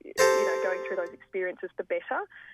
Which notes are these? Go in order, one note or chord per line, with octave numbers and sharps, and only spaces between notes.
G4 A4 C5 A#5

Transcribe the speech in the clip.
you know, going through those experiences, the better.